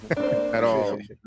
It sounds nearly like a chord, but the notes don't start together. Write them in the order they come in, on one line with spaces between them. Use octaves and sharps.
D4 C4 C5 A#3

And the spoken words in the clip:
Pero, Sí,